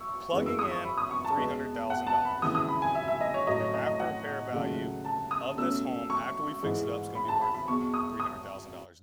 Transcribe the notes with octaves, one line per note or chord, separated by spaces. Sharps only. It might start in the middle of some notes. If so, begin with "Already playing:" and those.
Already playing: C#6 E6
F#2 E3 G#3 B3
E6
D#6
C#6
B5
D#6
C#6
A5
E2 B2 G#3 B3
F#5
A5
B5
D#2 C#3 E3 D#6
D#6
B5
G#5
E5
E5
D#5
C#5
A2 F#3 A3 D#5
C#5
D#5
D#5
F#5
D#2 C#3 F#3 A3
A5
D#6
B2 A3 C#4 E6
C#6
G#2 E3 G#3
B5
A5
B5
B5
E2 B2 G#3 C#6
D#6
D#6